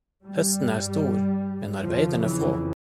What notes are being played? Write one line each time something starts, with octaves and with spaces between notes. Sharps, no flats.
G2 G3
F2 C#3 F3
E3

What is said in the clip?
Høsten er stor, men arbeiderne få.